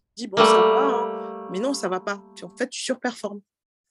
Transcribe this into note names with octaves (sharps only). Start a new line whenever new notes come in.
G3 A3 A#3